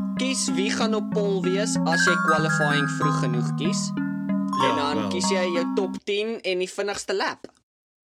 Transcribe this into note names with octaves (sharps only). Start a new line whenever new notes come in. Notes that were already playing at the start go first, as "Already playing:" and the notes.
Already playing: G3 C4 C6
G3
C4
G#3
F3
C4
F3
G#6
G6
G3 C#6 F6
D#6 G6
D#3
F6 G#6
G#6
C4 D#6 G6
D#3 C6 D#6
A#3
G3
C#4
G3
C6
C4 A#5 C#6
G3
G3 A#5 C#6
C4